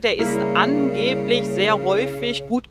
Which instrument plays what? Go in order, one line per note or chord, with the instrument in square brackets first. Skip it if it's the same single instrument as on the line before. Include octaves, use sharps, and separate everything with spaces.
[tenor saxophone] C#3 [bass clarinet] G3 [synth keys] A#3 E4